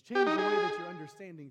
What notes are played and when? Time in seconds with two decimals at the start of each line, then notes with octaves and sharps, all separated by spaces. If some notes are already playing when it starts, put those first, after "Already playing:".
0.15 G4
0.27 D#4
0.38 G#4